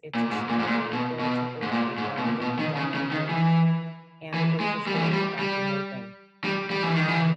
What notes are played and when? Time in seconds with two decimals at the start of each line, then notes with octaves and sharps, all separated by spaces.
0.15 A#2
0.31 G#2
0.49 A#2
0.59 G#2
0.67 A#2
0.93 B2
1.19 B2
1.62 G#2
1.71 A#2
1.98 G#2
2.18 B2
2.24 A#2
2.41 B2
2.59 D#3
2.77 C#3
2.94 C#3
3.11 D#3
3.29 E3
4.34 E3
4.60 G#3
4.87 G3
4.94 E3
5.02 G3
5.13 G3
5.39 G3
6.44 G3
6.70 G3
6.83 E3
6.95 D#3
7.08 E3